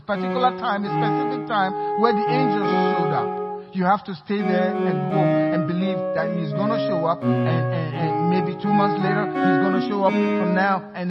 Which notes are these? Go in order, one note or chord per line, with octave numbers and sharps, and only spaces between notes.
F#3
D#3 G#4
G#4
D#3
F#3
G#3 F#4
F#3
D#3 D#5
F#3 C#5
G#3
C#3 D#5
B2 C#5
D#3 G#4
F#3
D#3 G#4
D#3 F#4
C#4 F#4
B3
G#3 D#4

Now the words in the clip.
particular time, a specific time, where the angels showed up. You have to stay there and hope and believe that he's going to show up, and, and, and maybe two months later, he's going to show up from now, and